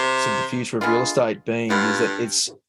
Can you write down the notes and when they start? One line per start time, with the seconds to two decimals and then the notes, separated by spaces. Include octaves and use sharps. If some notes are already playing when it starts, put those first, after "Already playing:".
Already playing: C3
0.81 D3 G#3 B3 F4
1.70 G2 F3 B3 F4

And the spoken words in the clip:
sort of the future of real estate being is that it's